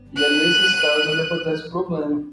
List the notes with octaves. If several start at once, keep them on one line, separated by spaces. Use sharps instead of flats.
F#6 D#7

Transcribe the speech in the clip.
E é nesses casos onde acontece o problema.